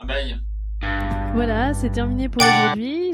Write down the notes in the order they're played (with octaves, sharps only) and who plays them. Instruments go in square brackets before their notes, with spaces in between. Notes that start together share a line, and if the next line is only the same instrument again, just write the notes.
[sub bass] G#1
[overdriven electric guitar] G2
[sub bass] B2 [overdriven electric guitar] A4 D5 [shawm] F#5 [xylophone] G5 D6 A6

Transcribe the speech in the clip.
Bye. Voilà, c'est terminé pour aujourd'hui.